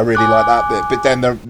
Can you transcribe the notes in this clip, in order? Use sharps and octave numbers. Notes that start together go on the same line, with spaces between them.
G#5 D6 F#6